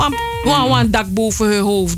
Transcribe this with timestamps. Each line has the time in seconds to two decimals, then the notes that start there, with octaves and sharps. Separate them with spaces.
0.12 A#4
0.44 D3
0.66 B2